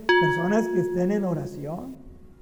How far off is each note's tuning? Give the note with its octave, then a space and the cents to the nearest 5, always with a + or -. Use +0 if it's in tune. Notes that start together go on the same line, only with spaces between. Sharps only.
F4 +45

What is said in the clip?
personas que estén en oración.